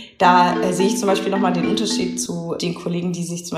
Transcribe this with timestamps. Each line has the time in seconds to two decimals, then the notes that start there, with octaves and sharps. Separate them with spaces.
0.24 B3
0.52 E4 A4
0.80 B3
1.07 E4 A4
1.35 B3
1.63 E4 A4
1.90 B3